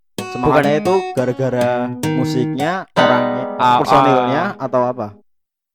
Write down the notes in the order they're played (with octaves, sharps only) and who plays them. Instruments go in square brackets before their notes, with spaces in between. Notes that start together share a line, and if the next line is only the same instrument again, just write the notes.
[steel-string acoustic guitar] F#4
G#3
F#4
C#4
B2
D#3
F#5
[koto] G3 G#3 B3 D#4 F#5